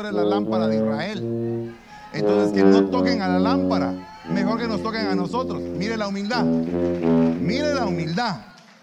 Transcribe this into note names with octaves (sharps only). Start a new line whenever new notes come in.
G#2
A2
A#2
G#2
G2
F#2
F#2
E2
F2
G2
F2
E2
F2
E2
F2